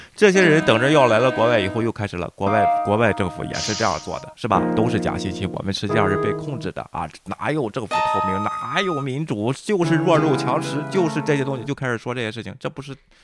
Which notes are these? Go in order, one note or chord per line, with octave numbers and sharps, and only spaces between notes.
B3 D#4 E4
D#4 F5 D6
F3 A#3 D#4
D#3 E4 G#4
D#5 A5 A#5 D#6
D3 E3 C#5
C#3 G3 G#3 B3
B4 E5
A3 A#4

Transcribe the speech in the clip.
这些人等着要来了国外以后，又开始了。国外国外政府也是这样做的，是吧？都是假信息，我们实际上是被控制的啊！哪有政府透明？哪有民主？就是弱肉强食，就是这些东西，就开始说这些事情，这不是